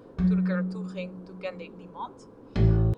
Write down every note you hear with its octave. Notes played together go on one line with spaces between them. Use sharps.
F#3
A1